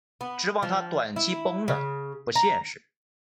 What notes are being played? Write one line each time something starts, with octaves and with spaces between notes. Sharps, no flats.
B3
F3
E4
C#3
A#5